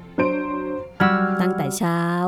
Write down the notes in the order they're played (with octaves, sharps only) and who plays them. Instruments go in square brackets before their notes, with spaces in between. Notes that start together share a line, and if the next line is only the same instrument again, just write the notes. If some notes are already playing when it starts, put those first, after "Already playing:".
[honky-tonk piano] F#3 C5 D7 [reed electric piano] D4
[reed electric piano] F#3 G#6 [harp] G3 F#4 E6 [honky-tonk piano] F6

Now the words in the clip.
ตั้งแต่เช้า